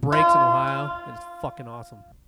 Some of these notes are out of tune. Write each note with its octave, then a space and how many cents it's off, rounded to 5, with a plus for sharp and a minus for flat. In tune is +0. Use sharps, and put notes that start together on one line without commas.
F4 -35
F4 -10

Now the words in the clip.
breaks in Ohio, it's fucking awesome.